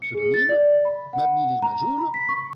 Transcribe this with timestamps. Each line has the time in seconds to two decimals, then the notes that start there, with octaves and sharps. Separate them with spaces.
0.02 C#7
0.15 G#4
0.34 A6
0.49 D5
0.85 B5
1.13 F#5
1.62 A#5
1.99 B5
2.14 B6
2.29 C#6